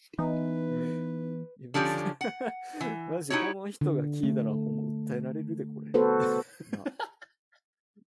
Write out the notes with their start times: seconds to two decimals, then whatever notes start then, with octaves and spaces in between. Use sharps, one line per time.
0.19 E3 B3 D#4 B4
1.74 D3 F3 C#4 G4 D5
2.21 F#5
2.81 E3
3.30 D#4 E4 F#4 G4 C#5
3.81 D3
4.23 A3
5.94 B3 F#4 A4 B4 C5